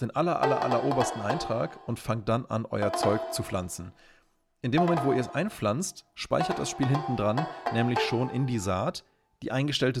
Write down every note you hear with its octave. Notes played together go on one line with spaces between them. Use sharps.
G4 A4
F#4
F4 G4
F4
E4 F#4
F4 G4
E4
F4
E4 F#4
F4
E4
D#4 F4
F#4
F4 G4
F#4
F4 G4
E4 F#4
F4 G4
G4 A4